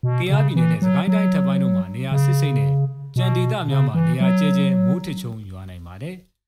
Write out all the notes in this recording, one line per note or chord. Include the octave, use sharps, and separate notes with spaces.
B2
C#3
E3
F#3
F#3
C#3
B2
C#3
E3
F#3